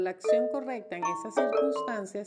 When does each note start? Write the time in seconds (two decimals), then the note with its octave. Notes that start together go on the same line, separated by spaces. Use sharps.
0.24 A4 D#5
1.02 E4 C#6
1.37 D4 G#4 C#5 D5 E5
1.53 A4 A#4 D5
1.76 C6